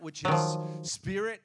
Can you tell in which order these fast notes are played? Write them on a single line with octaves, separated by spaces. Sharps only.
F#3 D#3 F3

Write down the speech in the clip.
which is spirit